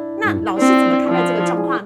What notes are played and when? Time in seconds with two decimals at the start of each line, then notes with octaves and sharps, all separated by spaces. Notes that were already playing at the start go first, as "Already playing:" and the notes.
Already playing: D4 E4
0.58 C4 D4
1.08 F3 E4
1.57 G#4